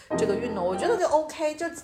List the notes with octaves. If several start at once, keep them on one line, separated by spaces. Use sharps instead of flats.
F1 F2 C3 F3 A#3 D#4 D#5
G5
F4 F5